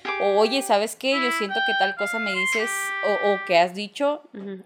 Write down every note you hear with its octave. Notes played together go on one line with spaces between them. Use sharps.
G4 G#4 D6
E4
G5
F5
C6
G4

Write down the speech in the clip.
O oye, ¿sabes qué? Yo siento que tal cosa me dices o, o que has dicho Ujú.